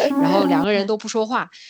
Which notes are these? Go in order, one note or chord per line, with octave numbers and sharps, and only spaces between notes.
C#4
D4
C#4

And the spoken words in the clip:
然后两个人 都不说话，